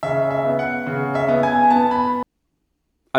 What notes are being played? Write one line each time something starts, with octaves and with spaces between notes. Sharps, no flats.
C#3 E5
E5
B3
F#5
C#3
E5
B3
G#5
B3 A5
B5